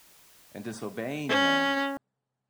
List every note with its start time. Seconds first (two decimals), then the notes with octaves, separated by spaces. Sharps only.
1.29 C#4